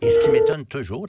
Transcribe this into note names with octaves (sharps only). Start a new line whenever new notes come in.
A#4
A4